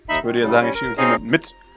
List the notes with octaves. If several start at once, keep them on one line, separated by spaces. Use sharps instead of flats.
D#2 D#4 E5 B5
D#3
A2 C#3 G3
G3 C#4
A#4
C4 D#4 G#4 C#5 D#5 F5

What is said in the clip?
Ich würde ja sagen, ich schicke jemanden mit,